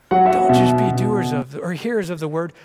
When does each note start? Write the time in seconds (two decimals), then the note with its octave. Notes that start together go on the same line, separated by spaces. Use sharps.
0.11 F#3 F#5
0.26 E5
0.30 F#5
0.49 B2 E5
0.88 B2